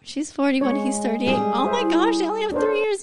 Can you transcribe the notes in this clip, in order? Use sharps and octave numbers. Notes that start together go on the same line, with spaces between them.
G#3 C#5
G3 G#4
C5 E5
E4
D4 A#4 C5 C#5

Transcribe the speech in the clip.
she's forty-one. He's thirty-eight. Oh my gosh, they only have three years